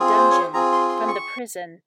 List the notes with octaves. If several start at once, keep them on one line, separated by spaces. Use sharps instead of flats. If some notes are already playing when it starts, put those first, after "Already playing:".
Already playing: C4 F4 G#4
C5
C#5
C5
C4 F4 G#4 A#5
C6
C6
C#6